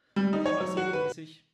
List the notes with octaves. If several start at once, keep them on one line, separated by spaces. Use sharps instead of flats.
G3
D#4
C#5
F#3
F#4
B4